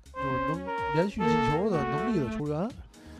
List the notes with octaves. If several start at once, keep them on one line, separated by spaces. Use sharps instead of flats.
C#4 C5
A#4
A#3 A4
A3 F#4